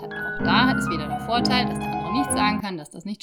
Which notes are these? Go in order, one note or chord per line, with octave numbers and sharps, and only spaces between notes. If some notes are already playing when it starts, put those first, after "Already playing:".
Already playing: D#3 G#3
G#6
F#6
C#2 C3 F3 A#3 C#4 F#6
F#6
F6
D#6
F#5
C#2 C3 D#3 G#3 C4
F5
G#5
G#5
G#5
F#5
C6
F#5
F#2 F3 C4 C5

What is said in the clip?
hat. Auch da ist wieder der Vorteil, dass der andere nicht sagen kann, dass das nicht